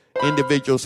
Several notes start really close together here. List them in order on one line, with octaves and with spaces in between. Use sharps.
C5 B5 F6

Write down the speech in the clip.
individuals